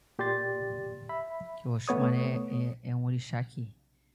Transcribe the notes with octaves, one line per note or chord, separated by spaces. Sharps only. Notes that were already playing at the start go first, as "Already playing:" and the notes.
A#2 G4 D5 C6 A6
E5 B5
A3 B3 C#5 D#6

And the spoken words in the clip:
Que o Xumaré é, é um orixá que